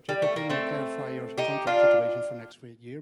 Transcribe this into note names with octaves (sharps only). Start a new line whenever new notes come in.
G3
A3
A#3
A3 C4
D#4 G4
D4 F4